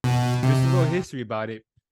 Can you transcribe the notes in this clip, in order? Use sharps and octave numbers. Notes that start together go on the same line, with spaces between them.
B2
C3